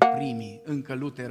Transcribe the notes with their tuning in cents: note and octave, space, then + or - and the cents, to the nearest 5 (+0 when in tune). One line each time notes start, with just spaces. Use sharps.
A#3 -15 F#5 +0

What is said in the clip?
primii, încă Luther